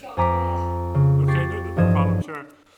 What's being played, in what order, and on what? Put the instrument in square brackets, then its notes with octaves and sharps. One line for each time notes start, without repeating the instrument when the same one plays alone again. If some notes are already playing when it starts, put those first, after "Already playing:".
[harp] F2 G#5 A#5 D6 B6
C#3
G4 C#6 A6 C7
A1 G2 F3 D#5 G#6 E7